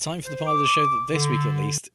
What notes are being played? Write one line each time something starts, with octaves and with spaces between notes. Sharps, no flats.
C5
D6
D3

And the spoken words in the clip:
time for the part of the show that this week at least